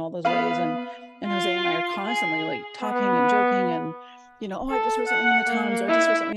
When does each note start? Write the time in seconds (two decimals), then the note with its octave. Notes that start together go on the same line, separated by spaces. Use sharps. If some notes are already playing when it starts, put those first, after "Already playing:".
0.25 B3 B4 F5
1.26 F4
2.06 G#4
2.83 B3
4.70 A4
5.07 F#5
5.47 A#3
5.88 E4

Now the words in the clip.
all those ways. And, and Jose and I are constantly like talking and joking and, you know, oh, I just read something in the Times or I just read something